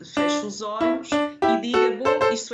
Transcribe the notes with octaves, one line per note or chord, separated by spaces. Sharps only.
D4
E4
D4
E4 G4
F#4 A4
A4 C5
A4 C5